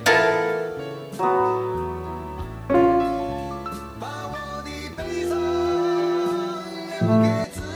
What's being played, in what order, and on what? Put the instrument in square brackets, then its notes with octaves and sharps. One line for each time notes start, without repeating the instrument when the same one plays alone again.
[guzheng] B3 E4 F4 A4 A#4
[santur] F#3 B3
[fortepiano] C#4 F4
[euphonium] F4
[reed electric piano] A2 F3 [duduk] A3